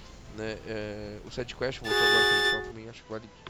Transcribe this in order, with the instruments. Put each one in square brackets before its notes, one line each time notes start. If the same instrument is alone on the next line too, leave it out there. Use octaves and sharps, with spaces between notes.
[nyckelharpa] F#4 G#4 [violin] A6